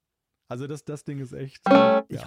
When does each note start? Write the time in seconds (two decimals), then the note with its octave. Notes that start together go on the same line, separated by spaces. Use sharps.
1.66 G3
1.71 C#4
1.75 A3